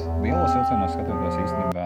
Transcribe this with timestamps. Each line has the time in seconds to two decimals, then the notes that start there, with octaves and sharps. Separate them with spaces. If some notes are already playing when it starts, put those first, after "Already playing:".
Already playing: E2
0.27 C4
0.66 E2
1.04 F3
1.42 C3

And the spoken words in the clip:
lielos vilcienos skatoties, īstenībā